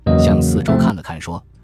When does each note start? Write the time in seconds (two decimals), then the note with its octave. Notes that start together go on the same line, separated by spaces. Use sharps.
0.06 E2 C#3 F#3 A#3 D#5
0.68 C3 F3 A3 C4 E5